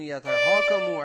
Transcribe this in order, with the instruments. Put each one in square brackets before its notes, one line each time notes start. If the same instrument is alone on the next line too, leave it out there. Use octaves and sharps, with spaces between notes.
[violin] D5